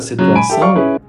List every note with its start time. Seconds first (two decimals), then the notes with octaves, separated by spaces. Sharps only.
0.19 C#3 F#3
0.35 G#5 B5 D7
0.50 G4 A4 E5
0.62 D5 F5 C#6
0.75 C#4 E4 G#4 B4